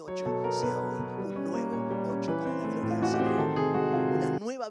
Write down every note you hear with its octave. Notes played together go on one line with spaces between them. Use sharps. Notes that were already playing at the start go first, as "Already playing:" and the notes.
F#3 C#5
B2 A4
B3 A#4
B2 B4
F#3
B2
G3
C#4
A#3
A#2 C#5
G3
C#4
E3 B4
C4
A3
A2
F4
E3 F#4
G4
C4
G#4
D#3 A4
C3 G#4
G#3 F#4
C3 F4
D#3